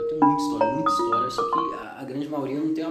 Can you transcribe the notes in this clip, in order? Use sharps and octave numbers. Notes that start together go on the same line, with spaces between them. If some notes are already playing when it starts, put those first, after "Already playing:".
Already playing: A#4
D4 B5
C#5 A#5
D#6
F4
D#6
A#4 D6
C6
C#6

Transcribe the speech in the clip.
Eu tenho muita história, muita história, só que a, a grande maioria não tem a